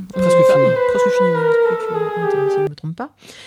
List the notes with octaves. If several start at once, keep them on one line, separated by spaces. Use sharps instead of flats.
C5
B4
A#4
A4
G#4
G4